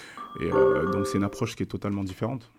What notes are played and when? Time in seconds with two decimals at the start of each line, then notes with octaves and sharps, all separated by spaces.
0.17 D6
0.52 D#4 G4 C5 D6
0.87 D6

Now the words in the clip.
Et euh, donc c'est une approche qui est totalement différente.